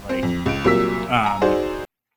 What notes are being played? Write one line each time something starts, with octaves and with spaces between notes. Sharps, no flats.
C4
F2
C#2 D7
C2 A#2 F#3 A#3 E6 B6
G#5 A#5
D#4 F#4 G#4 C5 D5